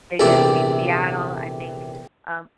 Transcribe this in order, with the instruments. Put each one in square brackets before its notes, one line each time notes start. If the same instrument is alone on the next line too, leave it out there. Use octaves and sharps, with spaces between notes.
[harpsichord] A#1 E2 C3 A3 D5 E5